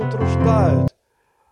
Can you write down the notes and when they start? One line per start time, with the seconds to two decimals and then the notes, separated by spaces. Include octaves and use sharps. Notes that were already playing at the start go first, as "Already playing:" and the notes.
0.01 C3 B3
0.20 F2 C4
0.40 E3 C4
0.61 G2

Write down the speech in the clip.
утруждают.